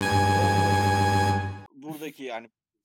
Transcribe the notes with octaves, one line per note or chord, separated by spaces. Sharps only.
G2 G#5